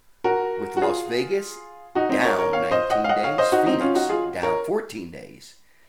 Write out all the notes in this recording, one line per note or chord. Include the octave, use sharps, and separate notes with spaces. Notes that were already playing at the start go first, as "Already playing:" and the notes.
F#4 A#4
F#4
F4 G#4
D#4 F#4
C4 D#4
A#4 C#5
A#4 C#5
C#5 F5
C5 D#5
D#5 F#5
F5
D#5 F#5
C#5 F5
C5 D#5
D#4 F#4
C4 D#4
C#4 F4
D#4 F#4
F4 G#4
A#4 C#5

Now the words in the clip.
with Las Vegas down 19 days, Phoenix down 14 days,